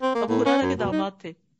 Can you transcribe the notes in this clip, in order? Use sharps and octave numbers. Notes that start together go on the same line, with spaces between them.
C4
A#3
A2
C#4
F#2
B2
D#4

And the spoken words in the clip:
ابو ہرارا کے داماد تھے